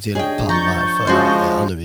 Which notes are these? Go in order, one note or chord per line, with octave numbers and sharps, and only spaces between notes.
D4 G#4 C#5 D#5 G5
F3 A#5 C#6 G6 A6
F3 G#3 C#4 F#4 C5 D#5 C6